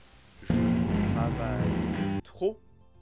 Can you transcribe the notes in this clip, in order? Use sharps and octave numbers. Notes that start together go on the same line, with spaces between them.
E1 A1 F3 A#3
G1 G2 F3 G#3
F#1 D#2
B1
D#2 G#2 E3 F3
G2